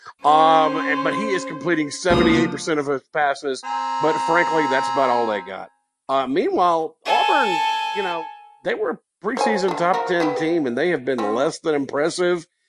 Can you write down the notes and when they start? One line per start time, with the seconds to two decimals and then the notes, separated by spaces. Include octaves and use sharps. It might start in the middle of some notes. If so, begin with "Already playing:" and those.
0.24 C#4 C5
2.10 C#2 B2 F3 A#3 D4 D#6
3.64 C4 G#5 A#5
7.06 A4 G#5
9.37 C5 C#5 G#5
9.68 A3 D4
9.94 F3 F#4 A#4
10.20 B3 E4 G4
11.18 C4 C#4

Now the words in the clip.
Um, and, but he is completing 78% of his passes. But frankly, that's about all they got. Uh, meanwhile, Auburn, you know, they were a preseason top 10 team and they have been less than impressive,